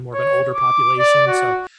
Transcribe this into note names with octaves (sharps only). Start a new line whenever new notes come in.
C#5
D6
D5
F#4